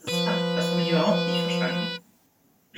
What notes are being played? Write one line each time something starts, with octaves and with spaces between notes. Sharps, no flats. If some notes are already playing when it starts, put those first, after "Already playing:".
F3 B4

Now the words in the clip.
das, das habe ich überhaupt nicht verstanden.